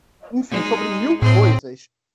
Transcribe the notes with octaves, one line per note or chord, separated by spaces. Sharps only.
G#3 D#4
A2 C4 G#4 C5